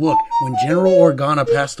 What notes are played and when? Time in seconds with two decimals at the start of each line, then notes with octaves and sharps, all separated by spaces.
0.06 A5
0.30 A#5
0.53 F#5
0.68 C5
0.83 C#5
1.46 A#4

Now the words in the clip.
"Look, when General Organa passed